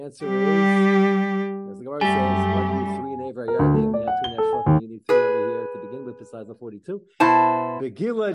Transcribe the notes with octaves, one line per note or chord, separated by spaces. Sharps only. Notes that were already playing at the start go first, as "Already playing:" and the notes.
G3 G4
F#2 G3 A3 G4 G#5
A#4
D2
A3
D5
F#5
G7
A4
G#5
D#2
G#4 B4
B2 E4 C5 A5